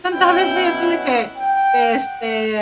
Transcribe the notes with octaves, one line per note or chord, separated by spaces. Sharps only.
B2 F#3 C#4 E4 G5
F#5
G5
F#5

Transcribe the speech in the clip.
tantas veces ella tiene que, este,